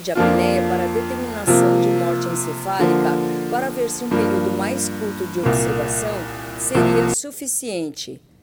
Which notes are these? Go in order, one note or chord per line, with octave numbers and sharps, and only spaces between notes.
F2 F3 A#3 D4 F4
C3 F3 A#3 F4
D3 F3 A#3
G2 F3 A#3
C2 A#2 A#3
C2 C3 F3 A#3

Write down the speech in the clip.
de apneia para determinação de morte encefálica para ver se um período mais curto de observação seria suficiente.